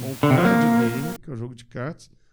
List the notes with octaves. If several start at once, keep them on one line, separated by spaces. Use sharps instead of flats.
D3
C3
F3
A#3